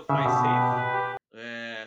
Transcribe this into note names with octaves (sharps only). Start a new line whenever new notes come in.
C#3 E5
B2 G4
B4
G4
B4
G4